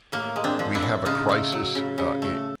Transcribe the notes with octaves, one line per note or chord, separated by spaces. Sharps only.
A2 A#3
G#3
C4 D4
F3
D4 E4
A2
C#3 D#4 F4
A3
F#3
C#3
C#3
A3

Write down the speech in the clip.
We have a crisis uh, it,